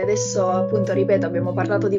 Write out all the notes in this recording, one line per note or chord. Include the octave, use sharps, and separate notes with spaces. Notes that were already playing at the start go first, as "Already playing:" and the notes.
A#2 B4
G3
G3 C#5
A#2
C#4
C#4
A#2
E4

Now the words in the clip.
Adesso, appunto, ripeto, abbiamo parlato di